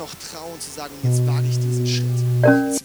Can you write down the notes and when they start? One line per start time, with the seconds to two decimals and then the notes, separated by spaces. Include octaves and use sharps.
1.03 B2
2.44 C#4 A#4 D5